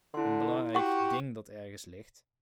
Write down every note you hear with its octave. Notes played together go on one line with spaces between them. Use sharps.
D3 E4 C6
F#4 G4 F#5 C#6